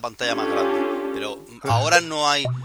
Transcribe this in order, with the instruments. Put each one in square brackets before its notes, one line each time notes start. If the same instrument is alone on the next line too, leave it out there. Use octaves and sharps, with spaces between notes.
[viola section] C#4 D4 F4 G4 A4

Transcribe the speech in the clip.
pantalla más grande. Pero ahora no hay